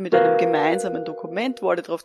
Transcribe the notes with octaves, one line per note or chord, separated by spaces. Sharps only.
F#4 A#4 B4 F5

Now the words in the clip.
mit einem gemeinsamen Dokument, wo alle darauf